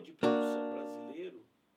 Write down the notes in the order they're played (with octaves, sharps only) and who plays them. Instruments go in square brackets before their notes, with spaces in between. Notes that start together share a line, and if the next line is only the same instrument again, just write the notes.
[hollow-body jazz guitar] A#3 D4 F#4